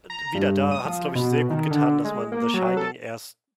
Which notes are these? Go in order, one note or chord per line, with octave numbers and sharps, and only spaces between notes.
A#5
G2
D#6
F3
B2
D#3
D3
G#3
A#3
F#3
A4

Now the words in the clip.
wieder, da hat es, glaube ich, sehr gut getan, dass man The Shining erst